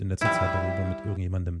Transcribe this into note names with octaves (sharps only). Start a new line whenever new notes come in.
G3 E4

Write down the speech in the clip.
in letzter Zeit darüber mit irgendjemandem